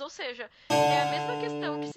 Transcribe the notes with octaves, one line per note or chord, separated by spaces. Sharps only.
D3 D4